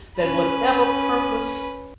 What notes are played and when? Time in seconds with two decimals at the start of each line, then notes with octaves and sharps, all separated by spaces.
0.19 C#4 B4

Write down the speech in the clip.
that whatever purpose